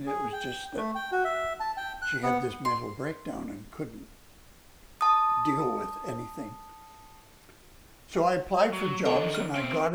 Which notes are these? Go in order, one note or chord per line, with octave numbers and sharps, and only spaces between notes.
G#4
G5
A3
G5
F#4
E5
A5
G5
F#6
B3
C6
A5 D#6
F#3
D#3 D4 A4 D#5
F6
A3 C4 G5